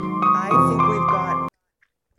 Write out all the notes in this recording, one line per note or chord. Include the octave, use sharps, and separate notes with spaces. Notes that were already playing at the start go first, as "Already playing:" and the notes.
Already playing: G#2 D#3 F#3 C6 D6
C#6 D#6
F2 C3 E3 C#6 D#6
C6 D6
C6 D6